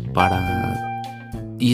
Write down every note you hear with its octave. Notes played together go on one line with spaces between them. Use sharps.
G5